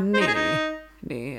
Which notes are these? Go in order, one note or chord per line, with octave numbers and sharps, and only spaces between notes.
C5
D#4
G#4
D#4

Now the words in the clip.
Niin, niin